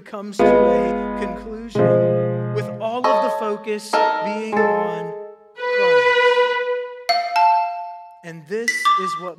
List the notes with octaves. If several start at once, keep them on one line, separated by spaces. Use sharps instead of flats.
G1 G#3 B3 F4
B2 F3 G#3
A4 C#5 D#5
D#4 A4 A#4
G#3 A4
B4
F5
A5
B6
D6